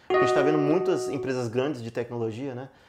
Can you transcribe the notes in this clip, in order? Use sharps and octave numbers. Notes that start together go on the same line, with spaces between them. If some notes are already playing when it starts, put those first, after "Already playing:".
F#4 D#5